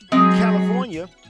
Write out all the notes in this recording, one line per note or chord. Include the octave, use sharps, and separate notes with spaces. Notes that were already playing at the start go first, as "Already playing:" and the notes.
F#3 G#3 C4 G#4 D#5